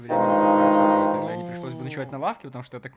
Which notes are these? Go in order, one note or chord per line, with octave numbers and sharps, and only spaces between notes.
G2 D#3 F3 G#3 D#4